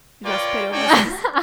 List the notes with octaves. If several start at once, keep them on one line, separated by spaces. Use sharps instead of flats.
F4 A#4 B4 C#5 D5 G5
D4 D#4 F#4 C#5 D5 G5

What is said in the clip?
Já superamos isso.